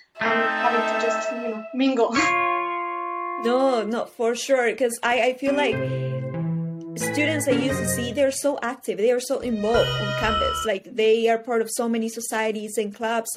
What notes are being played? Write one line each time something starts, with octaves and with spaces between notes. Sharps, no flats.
A3 C4 D#4 A4 E5
F4 C#5
C4 G4 D#7
A2 C3 C5
E3
A2 B4 G#5 B6
D3 A#3 C#4 F#4 A#4
F#2 C3 C5 D#5 A#6
A#1 D#5
C3 B4 F6 F#7
D2 F4 E6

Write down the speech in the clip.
and having to just, you know, mingle. No, not for sure. Because I, I feel like students at UCC they're so active. They are so involved on campus. Like they are part of so many societies and clubs.